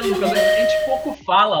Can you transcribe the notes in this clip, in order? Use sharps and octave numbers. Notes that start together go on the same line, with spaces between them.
G4
F#4
F5
D#5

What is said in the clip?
Lucas, a gente pouco fala